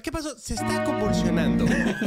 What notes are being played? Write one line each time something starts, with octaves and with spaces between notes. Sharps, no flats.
A2 D#4 F#4 F#5
G#1 D3 F3 A3 A#3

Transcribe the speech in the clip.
¿Qué pasó? Se está convulsionando.